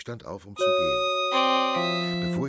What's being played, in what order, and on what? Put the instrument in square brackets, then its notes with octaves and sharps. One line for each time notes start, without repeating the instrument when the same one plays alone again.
[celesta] F#4 C#5 [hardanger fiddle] D#6
[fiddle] C4 D5
[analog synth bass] F3 [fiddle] E5